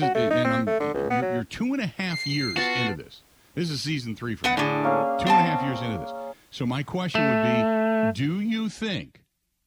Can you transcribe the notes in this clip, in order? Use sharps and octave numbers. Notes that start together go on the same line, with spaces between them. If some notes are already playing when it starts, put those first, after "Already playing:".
F#4
A3
D#4
C4
A3
D3
C#2
B3
F#3
C7
B3 F4 F#4 A5
B3 B4 F#5
A2 D3 D4 G#4
A#3 C#4 F5
B3 C4 A5
A3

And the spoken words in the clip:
is, and I'm, you're, you're two and a half years into this. This is season three for him. Two and a half years into this. So my question would be, do you think